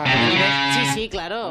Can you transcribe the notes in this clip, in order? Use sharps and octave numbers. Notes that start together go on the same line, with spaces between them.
C3
A#2
F#3
C#3